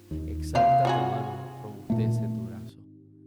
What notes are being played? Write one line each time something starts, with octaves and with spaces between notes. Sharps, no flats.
D#2
C3 A#3 C5 F5
F4 F#4 G#4
A#2 A3